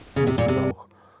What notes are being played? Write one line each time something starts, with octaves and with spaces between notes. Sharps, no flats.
C#3
C3
A#2
C3